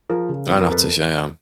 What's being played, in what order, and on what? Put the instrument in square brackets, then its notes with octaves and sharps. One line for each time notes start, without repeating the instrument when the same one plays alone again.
[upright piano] F3 [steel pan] G#4 A#4
[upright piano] C#3
[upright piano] F2 [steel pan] B4
[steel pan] A#4
[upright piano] F2 [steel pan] A4 B4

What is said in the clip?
83, ja, ja.